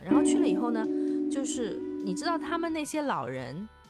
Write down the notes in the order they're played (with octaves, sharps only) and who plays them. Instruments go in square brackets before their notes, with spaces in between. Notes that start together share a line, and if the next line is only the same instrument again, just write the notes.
[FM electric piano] B3 D4 D#4 F#4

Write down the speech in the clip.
然后去了以后呢？就是你知道他们那些老人，